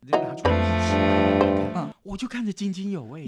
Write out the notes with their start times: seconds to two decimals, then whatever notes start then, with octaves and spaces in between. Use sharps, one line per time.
0.13 E3 F#3 D#4
0.45 F2 F3 A3 C4 D4 B4
0.89 G2
1.41 C5